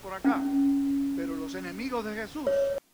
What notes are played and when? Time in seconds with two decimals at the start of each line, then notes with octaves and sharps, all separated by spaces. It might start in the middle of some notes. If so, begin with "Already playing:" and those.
0.25 C#4
2.47 C#5